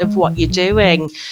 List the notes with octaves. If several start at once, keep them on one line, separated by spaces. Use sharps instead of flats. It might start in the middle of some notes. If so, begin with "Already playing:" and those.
G#3
E3
A#1
F#3
E1
F3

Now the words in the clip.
of what you're doing.